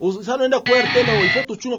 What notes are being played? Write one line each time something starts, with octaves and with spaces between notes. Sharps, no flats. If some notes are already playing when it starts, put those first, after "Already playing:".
B3 F#5
C#4 D#4
D2
E5 F5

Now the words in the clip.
sanaenda ku RTL ifo tuchunga